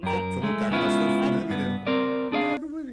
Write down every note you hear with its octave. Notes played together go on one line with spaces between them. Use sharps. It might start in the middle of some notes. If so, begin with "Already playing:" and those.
F#2 A#4
G#3 A3
G#3 B3 C#4 E4 F4
G2 B3
C4 A#4 D5
D4 G#4 D5 F5